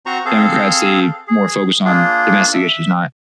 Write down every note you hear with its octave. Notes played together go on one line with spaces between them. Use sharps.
C4 F#4 C5 A#5 C#6
C4 G#4 A4 C5 F5
G#4
A#3 D4 F4 G#4
E5